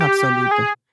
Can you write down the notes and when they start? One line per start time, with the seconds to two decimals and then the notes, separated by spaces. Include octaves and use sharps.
0.01 G4
0.51 G#4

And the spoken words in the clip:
lo absoluto.